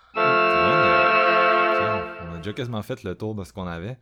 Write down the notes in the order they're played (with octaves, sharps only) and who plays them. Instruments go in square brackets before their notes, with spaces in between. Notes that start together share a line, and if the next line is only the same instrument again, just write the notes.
[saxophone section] F3 A3 [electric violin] E6 F6